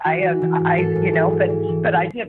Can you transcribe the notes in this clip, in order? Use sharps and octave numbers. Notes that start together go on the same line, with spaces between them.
E3 F#4
E3
E3
G#2
G#2 A4
G#2
E3
G#2
E3
E3